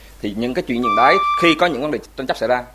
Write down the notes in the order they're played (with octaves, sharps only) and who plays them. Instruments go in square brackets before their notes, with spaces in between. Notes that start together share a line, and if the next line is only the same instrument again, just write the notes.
[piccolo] D6